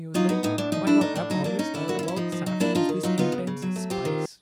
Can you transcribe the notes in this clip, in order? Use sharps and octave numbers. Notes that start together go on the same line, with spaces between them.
F#3 D#4 F4
B3 D#4
A2 D#4
A2 D4
F3 D#4
A3 D4 E4
D4 D#4
A2 D4
F#3 D#4
A#3 D4
C#4 D#4
D3 D4 E4
A#3 F#4
F4
C#4
E4
F3 D#4
F3
F#3 D#4
A#3 D4 E4
D4 D#4 F4
D#3
F#3 D#4 F4
B3 D#4 F4
C#3
C#3
F#3
A3
C4 F4 G4
D#3